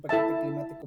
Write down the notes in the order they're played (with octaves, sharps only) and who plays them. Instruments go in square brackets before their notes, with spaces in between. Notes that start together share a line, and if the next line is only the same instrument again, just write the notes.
[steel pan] E4 A4 E5 A5